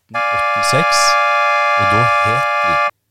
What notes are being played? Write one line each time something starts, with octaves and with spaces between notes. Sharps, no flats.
D5 F5 G#5